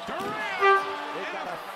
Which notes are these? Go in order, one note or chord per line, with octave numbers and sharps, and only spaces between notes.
G4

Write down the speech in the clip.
Durant! In a